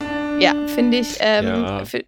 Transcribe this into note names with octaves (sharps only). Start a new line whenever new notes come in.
D4